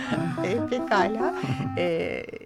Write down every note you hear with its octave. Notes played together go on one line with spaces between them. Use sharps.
C#4
D#4
C4 E4
B3
C4 E4
B3 D#4
C4
E4
C4
F#4
F4
F#4
C#4
C4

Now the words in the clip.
e, pekala. E,